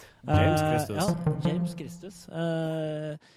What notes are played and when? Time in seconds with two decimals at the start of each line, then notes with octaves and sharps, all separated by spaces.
0.34 G2
1.08 F3
1.26 D#3
1.45 F3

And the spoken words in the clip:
James Kristus. Uh, ja, James Kristus. Uh,